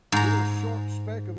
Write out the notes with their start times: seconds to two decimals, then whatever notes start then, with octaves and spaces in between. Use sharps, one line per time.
0.12 G#2 A#5